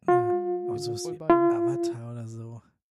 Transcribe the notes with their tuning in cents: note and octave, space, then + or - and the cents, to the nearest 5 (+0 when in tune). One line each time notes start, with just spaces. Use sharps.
F4 +30
F4 -35